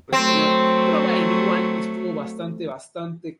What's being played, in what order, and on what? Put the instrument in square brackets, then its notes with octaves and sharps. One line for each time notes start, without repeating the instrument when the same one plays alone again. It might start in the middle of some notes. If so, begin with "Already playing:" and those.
[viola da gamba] F#3 A3 [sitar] C4